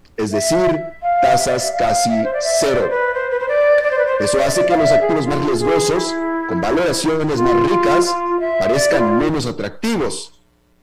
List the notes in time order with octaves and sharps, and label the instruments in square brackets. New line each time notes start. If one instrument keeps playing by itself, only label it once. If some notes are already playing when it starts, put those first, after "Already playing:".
[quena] E5
F5
E5
D5
E5
F5
E5
C5
D5
E5
D5
C5
B4
C5
B4
C5
D5
D5
C5
B4
C5
D5
E5
D5
F5
E5
G#4
F4
A4
G#4
E4
F4
F4
F4
E5
D5
E4
F4